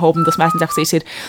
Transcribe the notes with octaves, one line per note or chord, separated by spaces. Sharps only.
E6
D#6
D6